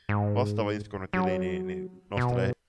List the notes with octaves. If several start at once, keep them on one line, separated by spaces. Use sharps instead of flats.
G#2
F#3
B2